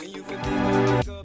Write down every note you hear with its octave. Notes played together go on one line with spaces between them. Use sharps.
B2 G3 B3 D4 G#5